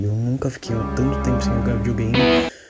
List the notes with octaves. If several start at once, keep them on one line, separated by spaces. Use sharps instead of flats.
C#2 C#3 G3
B3 E4